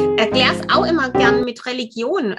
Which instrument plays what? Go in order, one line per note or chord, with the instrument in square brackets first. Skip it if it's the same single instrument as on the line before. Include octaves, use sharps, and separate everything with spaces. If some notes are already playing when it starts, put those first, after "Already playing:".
Already playing: [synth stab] F2 C3 D#3 [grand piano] G#4
[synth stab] G#1 G#2 F3 G#3 C4
B1 B2 B3
[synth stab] D2 C3 G3 C4 [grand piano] G4
[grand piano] G#4